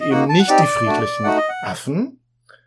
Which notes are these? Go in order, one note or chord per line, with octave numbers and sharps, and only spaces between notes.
D#5
A#3 D#4 F#4 F#5
A5
F#5
C4 D#4 G4 D5
A3 D4 F#4
A3 D#4 F#4 F#5
D#5
F#5